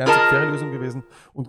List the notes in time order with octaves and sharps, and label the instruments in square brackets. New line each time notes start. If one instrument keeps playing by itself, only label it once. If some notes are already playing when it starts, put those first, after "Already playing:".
[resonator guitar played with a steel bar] F4 G#4 A#4 D#5 A5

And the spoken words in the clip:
einzig faire Lösung gewesen und